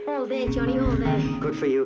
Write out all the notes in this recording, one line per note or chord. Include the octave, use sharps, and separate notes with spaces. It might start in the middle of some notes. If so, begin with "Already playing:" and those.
Already playing: G#4
A#3
C4
A#2 C#4
C3
C#3
C3
C#3
D#3
C#3 D#4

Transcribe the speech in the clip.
All there, Johnny. All there. Good for you,